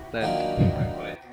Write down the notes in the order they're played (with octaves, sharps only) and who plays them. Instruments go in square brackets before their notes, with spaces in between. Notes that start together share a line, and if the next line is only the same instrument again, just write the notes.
[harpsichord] D#3 F#3 A#3 D4 F4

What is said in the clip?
Tehát